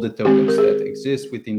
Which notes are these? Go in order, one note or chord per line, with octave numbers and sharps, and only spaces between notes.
D#3 G#3 C4 G4
A#4
G#4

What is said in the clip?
the tokens that exist within